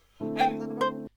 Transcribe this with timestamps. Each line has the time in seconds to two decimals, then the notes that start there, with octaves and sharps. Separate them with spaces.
0.20 D3 A3 C4 E4
0.41 G5
0.81 C5